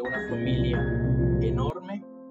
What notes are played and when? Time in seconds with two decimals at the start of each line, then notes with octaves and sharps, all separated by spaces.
0.05 A#6
0.14 G#3 G#6
0.29 A#2
0.45 C2
0.59 F3
0.73 G#3 G#6
0.90 A#2
1.04 C2
1.18 F3
1.34 G#3
1.49 A#2